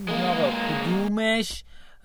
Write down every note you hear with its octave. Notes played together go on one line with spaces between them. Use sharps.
G#3 A#3